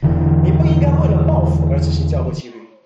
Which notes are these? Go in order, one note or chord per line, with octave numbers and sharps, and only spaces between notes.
E1 D3 E3